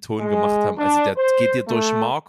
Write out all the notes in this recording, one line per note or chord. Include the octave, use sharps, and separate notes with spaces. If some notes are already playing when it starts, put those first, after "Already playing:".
G#3
D4
C5
A3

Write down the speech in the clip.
Ton gemacht haben. Also der geht dir durch Mark